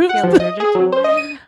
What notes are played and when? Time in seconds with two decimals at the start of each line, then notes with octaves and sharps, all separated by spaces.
0.09 F#5
0.23 F3
0.40 D#5
0.60 G#4
0.75 F#3
0.92 C5
1.04 D#5
1.17 D#7